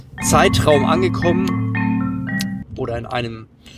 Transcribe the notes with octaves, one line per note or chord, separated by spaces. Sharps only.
F#3 A3 C4
A2
F#3 A3 C4
A2
F#3 A3 C4
A2
F#3 A3 C4
C3
D#3 G3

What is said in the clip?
Zeitraum angekommen oder in einem